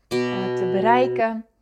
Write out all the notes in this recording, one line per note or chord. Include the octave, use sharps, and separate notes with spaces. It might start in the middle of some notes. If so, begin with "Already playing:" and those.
B2 D6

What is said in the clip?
uh, te bereiken.